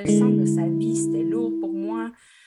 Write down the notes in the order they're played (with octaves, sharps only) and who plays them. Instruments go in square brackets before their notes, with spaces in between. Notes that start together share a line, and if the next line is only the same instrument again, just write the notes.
[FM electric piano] D3 G#3 [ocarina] E4